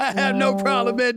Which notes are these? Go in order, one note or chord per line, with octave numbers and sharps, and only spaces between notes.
G3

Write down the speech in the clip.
I have no problem, man.